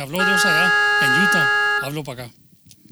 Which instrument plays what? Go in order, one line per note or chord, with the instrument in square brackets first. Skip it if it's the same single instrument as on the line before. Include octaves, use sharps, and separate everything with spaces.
[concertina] G#4 F6